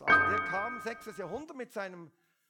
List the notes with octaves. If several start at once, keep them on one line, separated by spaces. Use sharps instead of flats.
D#6 G6 C#7